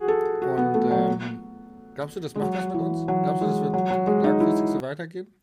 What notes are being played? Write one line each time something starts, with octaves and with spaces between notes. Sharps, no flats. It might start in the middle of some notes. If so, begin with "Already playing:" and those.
Already playing: F#4 G#4
A4
F#4
B3
A3
F#3
G#3
F#3
E3
F#3
G#3
F#3
F#3
G#3
D#4
E4